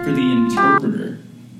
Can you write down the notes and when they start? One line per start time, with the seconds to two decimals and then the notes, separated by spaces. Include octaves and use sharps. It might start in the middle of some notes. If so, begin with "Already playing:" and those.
Already playing: F4
0.57 G4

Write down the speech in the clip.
for the interpreter.